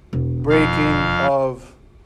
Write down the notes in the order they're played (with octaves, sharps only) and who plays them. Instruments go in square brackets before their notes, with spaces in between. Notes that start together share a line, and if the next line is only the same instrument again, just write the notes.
[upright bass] E1
[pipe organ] F2 F5